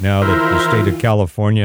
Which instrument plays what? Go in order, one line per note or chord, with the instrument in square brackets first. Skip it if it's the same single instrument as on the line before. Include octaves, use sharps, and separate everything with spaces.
[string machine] D#3 E3 F4 [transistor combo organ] E4 A#4 C5